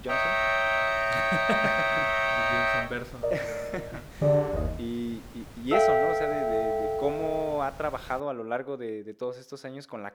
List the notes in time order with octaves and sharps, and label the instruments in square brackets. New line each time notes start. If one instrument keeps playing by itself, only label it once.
[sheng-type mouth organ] C#5 D#5 E5 G5 A#5
[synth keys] A#4 D5 D#5
[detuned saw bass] D3 [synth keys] G4 G#4 D5
[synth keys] G1 D#5 [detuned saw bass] D#2
[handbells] A4 E5 F5 G5